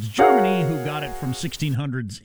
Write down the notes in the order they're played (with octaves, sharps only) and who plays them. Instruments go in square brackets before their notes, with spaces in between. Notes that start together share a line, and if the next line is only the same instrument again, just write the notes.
[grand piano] F#4 G#4 A#4 C#5 F5 F#5